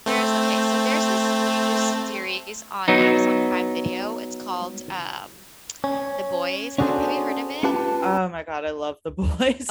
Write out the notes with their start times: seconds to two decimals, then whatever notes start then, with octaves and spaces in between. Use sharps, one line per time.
0.06 A3 C4
2.88 F#3 B3 D#4
5.84 C#4
6.78 C#4 D4 F#4 G#4 A4 C5
7.63 C#4 F4 G4 B4 A5